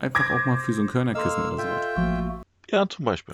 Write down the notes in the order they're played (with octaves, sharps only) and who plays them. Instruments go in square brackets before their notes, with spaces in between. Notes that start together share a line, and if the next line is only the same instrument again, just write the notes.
[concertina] C5 [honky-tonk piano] D6 G#6 A#6
[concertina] A#3 F5 E6 [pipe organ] A4 [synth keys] D#5 C6
[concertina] F4 E5 G5
[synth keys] A1 F3 [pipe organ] A3 A#3 F#4